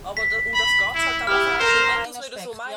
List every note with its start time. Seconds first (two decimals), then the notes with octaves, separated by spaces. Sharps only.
0.17 B6
0.54 B5
0.95 E4
1.27 E4 G4 F6
1.59 A#4 C5